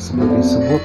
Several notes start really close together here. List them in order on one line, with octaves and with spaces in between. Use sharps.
B3 F#4 A4 C4 D5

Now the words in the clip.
sebagai sebuah